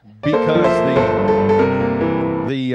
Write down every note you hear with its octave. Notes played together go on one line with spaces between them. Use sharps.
D5
A#3 A4 C5
F3
C5 E5
A#3
G1 A4 C5
G2
A4
G2
A4
C3 A#4
A#3
E3
E3